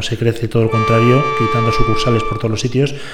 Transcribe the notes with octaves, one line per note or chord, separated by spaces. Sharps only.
A4 D6